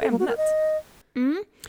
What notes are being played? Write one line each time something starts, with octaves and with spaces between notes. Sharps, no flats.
A4
A#3
F#4
A#4
D#5